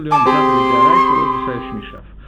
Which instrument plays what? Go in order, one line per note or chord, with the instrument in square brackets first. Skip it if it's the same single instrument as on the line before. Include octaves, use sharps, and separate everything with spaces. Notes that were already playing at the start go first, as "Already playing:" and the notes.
[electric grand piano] G#5 D6 [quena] A5
[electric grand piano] C4 G4 G#4 [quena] C6